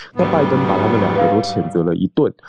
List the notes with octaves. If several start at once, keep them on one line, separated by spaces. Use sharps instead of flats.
D2 G#2 F#3 G3 B3
B4 F5